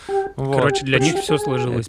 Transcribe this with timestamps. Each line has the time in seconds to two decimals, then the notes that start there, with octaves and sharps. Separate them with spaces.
0.09 G4
0.69 G4
0.99 G4
1.07 F4
1.15 G4
1.29 G#4